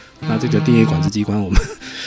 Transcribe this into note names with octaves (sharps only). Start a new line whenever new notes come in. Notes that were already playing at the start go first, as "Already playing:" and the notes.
D#3
E3
D#3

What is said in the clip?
那这个电业管制机关，我们